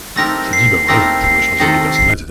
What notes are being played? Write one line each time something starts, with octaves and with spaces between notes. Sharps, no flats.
A3 C4 D#4 G4 A#4 A#6
C7
A3 C4 D#4 G4 A#4 A#6
C7
C3 D#3 A3 D#4 A4 A#6
C7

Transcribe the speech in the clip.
je dis, ben voilà, je, voudrais changer ces deux personnes-là, etc.